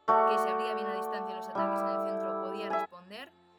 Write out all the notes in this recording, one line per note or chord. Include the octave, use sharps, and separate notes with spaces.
A3 F#4 D5
G3 E4
E5 G#5